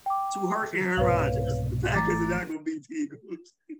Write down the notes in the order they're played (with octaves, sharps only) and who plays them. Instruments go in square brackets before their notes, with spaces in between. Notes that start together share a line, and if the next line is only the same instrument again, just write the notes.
[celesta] G5 D6
[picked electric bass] C2 G#2 B2 [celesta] B4 C#5 F5
[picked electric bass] G#1 E3 A3 [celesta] A#5 D6 A6